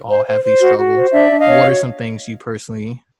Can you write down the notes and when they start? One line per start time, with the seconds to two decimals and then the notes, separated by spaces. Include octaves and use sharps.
0.08 C5
0.26 C5
0.43 C5
0.61 F#4
0.78 F#4
0.96 C5
1.13 D4 D5 E5
1.30 D4
1.39 D#5 F5
1.48 C#5
1.65 F#4